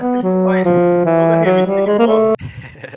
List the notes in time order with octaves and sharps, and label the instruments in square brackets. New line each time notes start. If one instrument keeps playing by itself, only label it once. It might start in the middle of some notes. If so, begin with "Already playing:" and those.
Already playing: [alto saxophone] B3
F#3
F3
E3
F#3
G3
G#3
A#3
A3